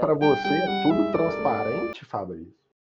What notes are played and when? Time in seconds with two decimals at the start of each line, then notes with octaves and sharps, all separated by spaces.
0.21 G3 G4 G5
0.44 G3 G4 G5
0.67 G3 G4 F#5
0.91 G#3 G#4 E5
1.14 A4 D5
1.27 A#4
1.39 A3 A4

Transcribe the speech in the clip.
para você é tudo transparente, Fabrício?